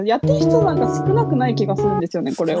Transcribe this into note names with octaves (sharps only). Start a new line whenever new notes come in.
D#3
E4
D3
F#4
C#3
G#4